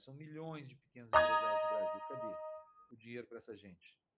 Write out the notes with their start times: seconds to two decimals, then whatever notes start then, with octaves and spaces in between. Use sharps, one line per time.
1.13 D#5 A#5 D#6 G#6